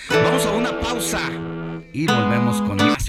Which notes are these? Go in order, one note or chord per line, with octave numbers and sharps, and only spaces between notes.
E2 E3 A4 B4 D5
G#3 B3
A3 B3 D4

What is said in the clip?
Vamos a una pausa y volvemos con más